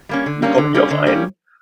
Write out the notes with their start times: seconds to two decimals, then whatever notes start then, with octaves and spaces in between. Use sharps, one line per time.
0.09 G3 A#3 C#4
0.26 D3
0.42 G3 A#3 C#4
0.58 D3
0.74 G3 A#3 C#4
0.91 D3
1.06 G3 A#3 C#4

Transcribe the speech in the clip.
wie kommen die auf einen?